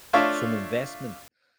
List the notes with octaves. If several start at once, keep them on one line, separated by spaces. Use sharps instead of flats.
A3 D4 F4 C#5 E5 F5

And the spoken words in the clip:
some investment.